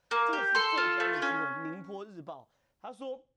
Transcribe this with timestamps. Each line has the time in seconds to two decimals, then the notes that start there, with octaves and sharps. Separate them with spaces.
0.11 A#3
0.33 G4
0.55 A4 C6
0.78 F4
1.00 A3
1.22 C#4